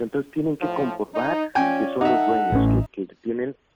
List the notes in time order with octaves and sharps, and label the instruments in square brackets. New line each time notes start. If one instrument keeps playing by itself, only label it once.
[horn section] A2 F3
D#4
[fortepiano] C#4 G5 G#5 [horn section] F4 C#5 D5
[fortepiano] D#4 E5 [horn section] A4 F#5
[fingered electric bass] A1 C#4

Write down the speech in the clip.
Entonces tienen que comprobar que son los dueños, que, que tienen